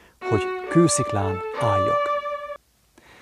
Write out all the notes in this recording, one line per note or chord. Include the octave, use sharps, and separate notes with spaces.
F#4
D5
A4
D5